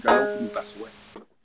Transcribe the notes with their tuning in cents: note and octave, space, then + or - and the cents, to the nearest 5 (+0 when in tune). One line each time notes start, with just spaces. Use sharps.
G#3 -5